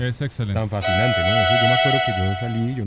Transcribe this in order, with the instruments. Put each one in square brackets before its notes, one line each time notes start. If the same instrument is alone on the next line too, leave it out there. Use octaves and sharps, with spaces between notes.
[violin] E5 F#5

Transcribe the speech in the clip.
Es tan fascinante, ¿no? Eso yo me acuerdo que yo salí, yo